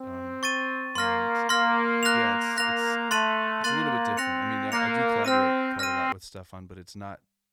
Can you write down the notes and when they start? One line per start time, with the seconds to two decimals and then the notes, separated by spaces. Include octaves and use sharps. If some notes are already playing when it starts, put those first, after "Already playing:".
Already playing: C4
0.43 C#6 A6 D#7
0.95 A#3 C6 F6 A#6
1.49 A#3 C6 F6 A#6
2.03 F#6 A#6 F7
2.57 A#3 F#6 A#6 F7
3.10 A3 C6 F#6 A6 D#7 F#7
3.64 A#3 C6 F#6 A6 D#7 F#7
4.17 C4 F#6 A#6 C#7 F7
4.71 A#3 F#6 A#6 C#7 F7
5.24 C4 F6 A#6 D#7
5.79 C4 F6 A#6 D#7